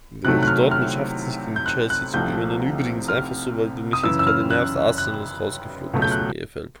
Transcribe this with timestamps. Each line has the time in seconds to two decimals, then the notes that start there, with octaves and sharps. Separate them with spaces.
0.24 C2 C3 D#3 F#3 A3 F#6
0.43 F#6
0.47 F6
0.71 F6
1.56 G6
1.66 F#6
1.90 F#6
2.13 C2 C3 F3 A3 C4 G6
3.08 F6
3.93 D#6
4.03 F#2 C#3 E3 E6
4.19 E6
4.27 F6
4.50 F#6
4.98 F#6
5.93 C#2 B2 F#3 A3
6.02 G6
6.12 F#6